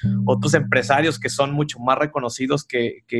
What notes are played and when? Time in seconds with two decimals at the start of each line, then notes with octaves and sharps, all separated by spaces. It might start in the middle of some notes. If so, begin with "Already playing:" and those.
0.03 A#2 G3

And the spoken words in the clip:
otros empresarios que son mucho más reconocidos que,